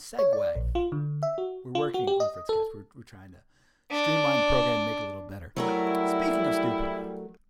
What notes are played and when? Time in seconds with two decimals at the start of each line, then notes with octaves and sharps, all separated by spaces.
0.19 C#5
0.33 D5
0.55 A#1
0.75 F4
0.92 D3
1.23 E5
1.38 F#4
1.75 F4
1.94 F#4
2.07 G4
2.20 D#5
2.49 A4
3.91 D4
5.56 F#3 G3 A3 E4 A#4